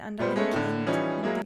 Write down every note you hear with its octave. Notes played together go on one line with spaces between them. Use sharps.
A#2 G3 B3 C5
G#3 A3 B3 C#4
A2 D3
E3 F3 G3 C#4 D#4
F#3 G#3 A#3 E4